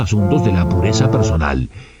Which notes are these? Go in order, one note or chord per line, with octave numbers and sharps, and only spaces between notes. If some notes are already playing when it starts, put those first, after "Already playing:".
F3
A2